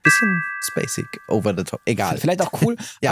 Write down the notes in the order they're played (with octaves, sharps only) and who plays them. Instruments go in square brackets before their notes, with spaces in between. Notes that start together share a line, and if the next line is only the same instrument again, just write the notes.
[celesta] D6 G6 G#6 B6 E7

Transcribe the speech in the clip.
Bisschen spacig, over the top. Egal. Vielleicht auch cool, ja.